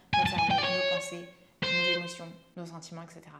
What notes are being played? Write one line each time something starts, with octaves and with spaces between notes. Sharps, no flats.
G#5
A5
G#5
G5
D5
C#5
C5